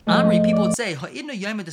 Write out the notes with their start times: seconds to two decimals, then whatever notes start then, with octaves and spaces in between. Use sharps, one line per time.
0.07 G#2 F3 A3 D#5
0.53 D5